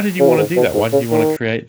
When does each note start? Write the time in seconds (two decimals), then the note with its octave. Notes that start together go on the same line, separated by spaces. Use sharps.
0.20 C#3
0.29 B2
0.37 G#2
0.56 B2
0.74 G#2
0.93 C#3
1.11 D#3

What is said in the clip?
did you want to do that? Why did you want to create